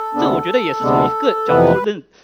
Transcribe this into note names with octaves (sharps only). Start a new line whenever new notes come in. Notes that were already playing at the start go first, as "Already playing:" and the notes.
Already playing: A4
D2 C3 G#3 B3 D4
D2 C3 G#3 B3 D4
F2 C3 E3 B3 B4